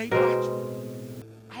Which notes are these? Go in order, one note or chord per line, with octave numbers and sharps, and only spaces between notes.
B2 G#3 C4 A#4